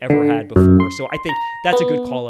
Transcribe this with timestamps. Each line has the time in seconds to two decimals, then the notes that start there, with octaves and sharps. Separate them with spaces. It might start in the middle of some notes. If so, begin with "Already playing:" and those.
0.10 D3
0.56 F#2
0.80 C6
1.29 A#5
1.73 B3